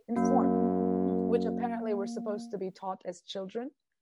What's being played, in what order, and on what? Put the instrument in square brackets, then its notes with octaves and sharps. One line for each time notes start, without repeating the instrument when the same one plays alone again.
[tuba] F#2 [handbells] A#3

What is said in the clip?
Inform, mm-hmm. mm-hmm. which apparently we're supposed to be taught as children,